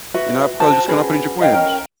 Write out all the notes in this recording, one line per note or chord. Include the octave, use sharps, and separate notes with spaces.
F#4 B4 E5
F#4 C5 A5
C#4 F#4 G#4 B4
D#5 F5 G5
C#4 A#4 G5